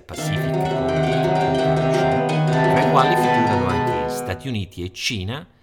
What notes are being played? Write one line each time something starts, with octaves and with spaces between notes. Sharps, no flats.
D#3 D5 E5 F5
C3
F#3
E5 F#5
C3
D#3 G5
F#5
C3 F5 G5
F#5 G#5
F#3
F5 G5
C3
D#3 E5 F#5 G5
C3
F#3 F5 G5
B3
D#3 F#5 G#5
C3
A5 B5
F#3
G#5 A#5
B3
G#3 G5 A5
B2
A5 B5
B3
G#5 A#5
B2
G#3 A5 B5
B2